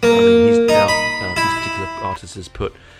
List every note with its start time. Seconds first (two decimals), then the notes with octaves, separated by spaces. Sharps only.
0.03 A#3
0.68 D#4
0.88 B5
1.37 E4